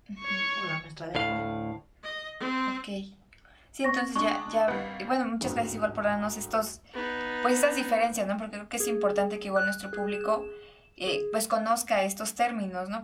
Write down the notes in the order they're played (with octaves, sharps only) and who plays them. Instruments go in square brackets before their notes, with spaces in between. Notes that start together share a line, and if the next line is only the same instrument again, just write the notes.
[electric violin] C#5 C#6
[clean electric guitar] D2 A2 F5
[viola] D#5
C4
[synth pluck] C4 [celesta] C#6 A#6
[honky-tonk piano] G#3 D4 D#5 [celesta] C#6
[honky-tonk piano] G#1 G3 [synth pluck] B4 D#5 F#5
[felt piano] A1 D2 G#2
[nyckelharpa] B3 D#4
[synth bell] G#4
F#6
G#4
E7
G#4